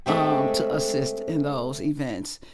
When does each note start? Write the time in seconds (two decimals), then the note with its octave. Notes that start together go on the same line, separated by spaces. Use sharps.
0.06 G#3 A3 C4 G4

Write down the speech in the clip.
um, to assist in those events